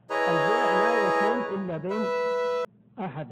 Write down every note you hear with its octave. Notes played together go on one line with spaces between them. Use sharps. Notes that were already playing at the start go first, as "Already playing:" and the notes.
E4 G#4 B4 C#5 D#5 A#5
B4 E5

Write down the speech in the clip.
البيع لا يكون إلا بين أحد.